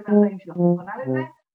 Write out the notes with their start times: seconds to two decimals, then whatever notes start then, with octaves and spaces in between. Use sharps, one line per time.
0.09 G#3
0.57 F3
1.05 C3